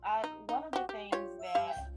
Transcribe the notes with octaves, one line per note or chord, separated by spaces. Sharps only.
D#4
D#4
F#4 G4
G4
F4 G4 C#5
G3 F5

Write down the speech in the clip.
I one of the things that